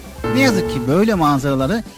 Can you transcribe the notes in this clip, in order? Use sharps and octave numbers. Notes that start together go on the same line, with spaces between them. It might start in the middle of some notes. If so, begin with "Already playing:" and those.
A#2 A4
A#2 A4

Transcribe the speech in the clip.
Ne yazık ki böyle manzaraları